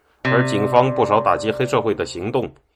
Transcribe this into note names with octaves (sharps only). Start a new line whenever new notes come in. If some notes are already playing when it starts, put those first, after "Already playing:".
C3 D5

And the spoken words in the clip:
而警方不少打击黑社会的行动